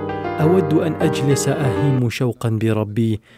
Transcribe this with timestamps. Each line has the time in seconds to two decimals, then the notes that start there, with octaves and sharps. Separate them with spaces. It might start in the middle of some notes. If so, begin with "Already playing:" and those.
Already playing: G2 D#3 G3 G#4 B4
0.09 G4
0.24 F4
0.39 G2 D#3 G3 F4
1.00 G2 D#3 G3 G4
1.31 G#4
1.60 G2 D#3 G3
1.76 D4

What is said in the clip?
أود أن أجلس أهيم شوقا بربي